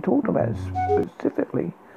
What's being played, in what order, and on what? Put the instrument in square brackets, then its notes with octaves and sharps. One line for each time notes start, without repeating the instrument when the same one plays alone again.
[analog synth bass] A3
A#2
F#2
[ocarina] F#5
G#4